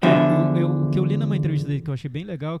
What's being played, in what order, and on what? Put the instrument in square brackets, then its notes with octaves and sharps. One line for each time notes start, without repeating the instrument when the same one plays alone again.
[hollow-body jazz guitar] E2 D3 F3 E5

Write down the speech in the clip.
É, o, eu- o que eu li numa entrevista dele que eu achei bem legal,